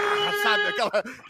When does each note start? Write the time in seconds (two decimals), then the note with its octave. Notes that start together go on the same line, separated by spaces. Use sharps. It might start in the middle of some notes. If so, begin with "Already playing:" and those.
Already playing: G#4
0.18 F#7
0.30 G#4
0.42 G#6